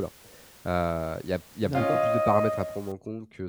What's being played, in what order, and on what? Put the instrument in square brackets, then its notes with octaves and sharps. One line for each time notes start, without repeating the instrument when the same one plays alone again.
[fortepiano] C#4 F4 [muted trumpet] D#5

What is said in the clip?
là. Il euh, y a, y a beaucoup plus de paramètres à prendre en compte que